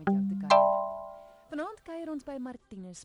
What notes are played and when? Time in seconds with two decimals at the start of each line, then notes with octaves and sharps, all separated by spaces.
0.07 G3
0.50 D5 E5 G5 A5 B5 C6